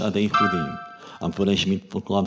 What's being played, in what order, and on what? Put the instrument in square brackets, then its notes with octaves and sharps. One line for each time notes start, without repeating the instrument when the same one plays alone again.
[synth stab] F5 D6 E6 G6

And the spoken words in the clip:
a dej chudým a budeš mít poklad